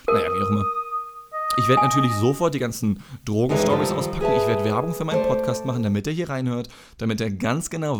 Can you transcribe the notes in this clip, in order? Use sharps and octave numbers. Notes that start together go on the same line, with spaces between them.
A#4 D#6
D#5
G#5
D#2 D3 E3 G#3 C#4 D#4
D#3 F3 G3 A4
G#4 B4 E5 A5
A3 C5 D5